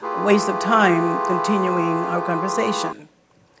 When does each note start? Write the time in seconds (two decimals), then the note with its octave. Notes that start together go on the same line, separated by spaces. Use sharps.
0.02 A3 E4 F4 G4 G#4 B4